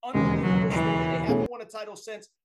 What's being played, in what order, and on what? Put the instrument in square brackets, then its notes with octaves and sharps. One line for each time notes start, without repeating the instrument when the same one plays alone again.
[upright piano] E1 D#2 C#3 [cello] G#3
[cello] F#3
E3
[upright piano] B2 A3 C#4 G#4